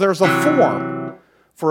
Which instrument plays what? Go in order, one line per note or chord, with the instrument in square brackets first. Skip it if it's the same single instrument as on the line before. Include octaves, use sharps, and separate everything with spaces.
[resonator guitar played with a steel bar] C3 E3 F#3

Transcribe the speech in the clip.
there's a form for